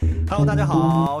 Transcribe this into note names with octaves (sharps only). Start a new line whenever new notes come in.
E2
D3
E3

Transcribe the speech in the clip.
Hello，大家好。